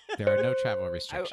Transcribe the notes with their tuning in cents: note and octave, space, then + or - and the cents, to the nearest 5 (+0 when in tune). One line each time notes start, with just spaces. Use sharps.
C5 +5